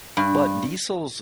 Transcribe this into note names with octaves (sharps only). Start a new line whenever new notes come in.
G2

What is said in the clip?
But diesels